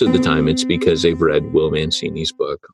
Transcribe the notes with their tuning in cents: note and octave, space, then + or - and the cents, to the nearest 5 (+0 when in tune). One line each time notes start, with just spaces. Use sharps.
C4 -40